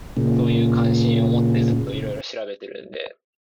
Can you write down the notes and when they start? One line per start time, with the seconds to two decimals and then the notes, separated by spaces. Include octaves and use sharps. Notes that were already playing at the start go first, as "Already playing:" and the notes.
0.17 A#2 C#3